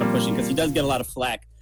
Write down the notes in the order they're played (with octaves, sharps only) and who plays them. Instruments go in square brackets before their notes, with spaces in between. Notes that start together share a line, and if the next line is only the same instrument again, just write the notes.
[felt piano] A#2 F3 C4 [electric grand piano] G3 A#3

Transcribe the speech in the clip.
of pushing? Because he does get a lot of flack